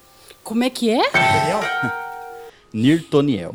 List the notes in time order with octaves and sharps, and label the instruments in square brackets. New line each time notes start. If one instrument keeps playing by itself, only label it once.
[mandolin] E5 G5 A5 [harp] G6 C#7
[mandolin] A#4 F#5 G5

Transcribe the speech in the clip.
Como é que é? Daniel? Nirtoniel.